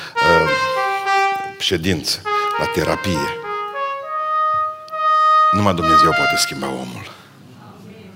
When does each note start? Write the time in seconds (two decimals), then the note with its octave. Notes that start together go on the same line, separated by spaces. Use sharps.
0.17 A#4
0.47 C5
0.77 G4
1.06 G4
2.25 G#4
2.54 A#4
2.84 C5
3.14 A#4
3.44 G#4
3.74 C#5
4.04 D#5
4.93 D#5
5.82 D#5
6.11 F5